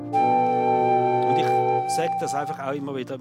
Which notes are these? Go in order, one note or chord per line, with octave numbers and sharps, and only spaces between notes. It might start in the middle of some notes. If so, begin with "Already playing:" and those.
B2 A4 G5